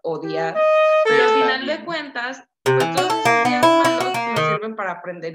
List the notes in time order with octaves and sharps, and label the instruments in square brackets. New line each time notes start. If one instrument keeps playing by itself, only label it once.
[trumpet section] G4
D#5
A4
[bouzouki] C3
E3
F#4
A4
A#3
B3
E4
E4
F#4
A#3
D#3